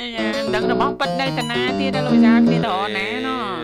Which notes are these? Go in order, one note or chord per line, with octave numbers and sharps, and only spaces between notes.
A2
C#4
B2
B1
F3
D#3
B5
B2
G2
D3
D#2
E2